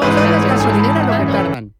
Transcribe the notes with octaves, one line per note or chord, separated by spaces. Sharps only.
G#2 E3 B4
B4
B4
C#5
A4
G#2 G#5
E3
A5
B5
A5
F#5
E5
F#2 C#3 E3
C#5
B4
A4